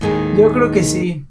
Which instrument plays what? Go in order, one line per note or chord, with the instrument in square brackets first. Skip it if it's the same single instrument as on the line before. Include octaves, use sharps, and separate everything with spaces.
[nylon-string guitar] D#2 A2 D#3 G#3 G#4